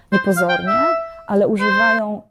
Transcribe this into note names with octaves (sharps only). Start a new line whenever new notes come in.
C5
F5
G5
E5
C5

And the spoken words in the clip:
niepozornie, ale używają